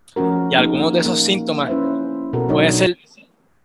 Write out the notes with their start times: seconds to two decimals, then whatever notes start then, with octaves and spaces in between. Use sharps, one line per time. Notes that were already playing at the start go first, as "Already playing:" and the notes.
0.16 F3 A3 C#4 F#4 A#4
0.57 A#3 D#4 G#4
1.06 A#3
1.68 C#4 E4 B4 C5 E5
2.33 B2 B3 F#4 A4 A#4
2.49 F#3 D4 D#4 C#5 D#5